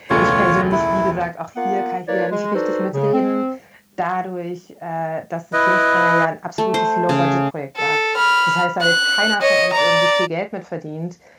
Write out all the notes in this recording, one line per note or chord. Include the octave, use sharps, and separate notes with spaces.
E1 C#2 A3 F4 C#5
E4
A#3 B3 F4 F#5
A#3 E4 B4 C#5 D5
G#3
D4 D#4 F#4 A4 B4 C5
C#3
C4
E4 B4 D#5
A3
C5
C#3
A4
B5 F6
F#6
C#5 D#5
D5 A#5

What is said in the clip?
ich persönlich, wie gesagt, auch hier kann ich wieder nicht richtig mitreden, dadurch, äh, dass Systemsprenger ja ein absolutes Low-Budget-Projekt war. Das heißt, da hat jetzt keiner von uns irgendwie viel Geld mit verdient.